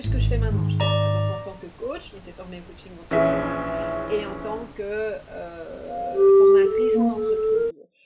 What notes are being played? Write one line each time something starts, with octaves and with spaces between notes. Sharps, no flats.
G#1 A2
G#2 D#3 G#3
D5 A#5
A#1 E3 C#4 G#4 E5 B6
F5
G4
A4
A#3
A4
A4
A#4